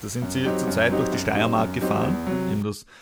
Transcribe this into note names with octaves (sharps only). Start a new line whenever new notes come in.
F#2
F#3 C4 D#4 G4
F#2
F#3 C4 D#4 G4
F#2
F#3 C4 D#4 G4
F#2
F#3 C4 D#4 G4
E2
C3 F#3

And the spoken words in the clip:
Da sind sie zurzeit durch die Steiermark gefahren, eben das,